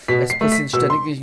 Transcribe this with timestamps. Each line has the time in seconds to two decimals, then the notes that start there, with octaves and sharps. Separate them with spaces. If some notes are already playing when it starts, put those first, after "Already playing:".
0.08 B2 B6
0.30 C7
0.41 A3
0.52 B6
0.73 B2 E6
0.90 C6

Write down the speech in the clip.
es passieren ständig